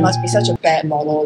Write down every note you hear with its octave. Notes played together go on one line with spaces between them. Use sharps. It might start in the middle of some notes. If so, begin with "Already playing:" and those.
Already playing: A#2 G5
G#5
A#2